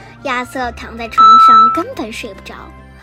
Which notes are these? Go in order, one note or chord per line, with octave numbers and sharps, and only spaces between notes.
E6